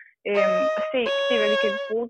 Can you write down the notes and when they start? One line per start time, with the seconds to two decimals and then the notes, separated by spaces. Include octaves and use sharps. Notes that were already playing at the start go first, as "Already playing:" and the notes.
0.35 D#5
1.06 C#5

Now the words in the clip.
øhm, og se, se, hvad vi kan bruge